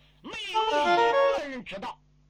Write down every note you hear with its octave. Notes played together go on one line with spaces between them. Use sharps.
A4
D4
F4
A#4
C#5